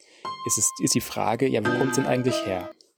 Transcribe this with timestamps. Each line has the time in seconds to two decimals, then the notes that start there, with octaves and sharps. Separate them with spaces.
0.25 C6
1.65 B2 D4 F4 D#6 G6
2.28 E4 D#5